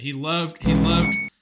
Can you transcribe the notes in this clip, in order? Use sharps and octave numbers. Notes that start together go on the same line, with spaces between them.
B1 E3 G#3 C#4
C#7